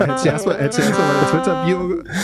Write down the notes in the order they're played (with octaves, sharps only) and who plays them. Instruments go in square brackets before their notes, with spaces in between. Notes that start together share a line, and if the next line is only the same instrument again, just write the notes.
[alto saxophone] C4
A3
G3
A3
B3
[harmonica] G3 [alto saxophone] C4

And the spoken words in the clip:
Hätte ich erstmal, hätte ich erstmal meine Twitter-Bio